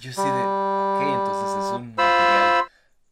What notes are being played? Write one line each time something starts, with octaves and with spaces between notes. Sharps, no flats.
G3
F4 C5 B5 E6